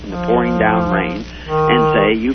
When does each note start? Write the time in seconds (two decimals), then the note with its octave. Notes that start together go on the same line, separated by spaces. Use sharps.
0.05 F3
1.46 D#3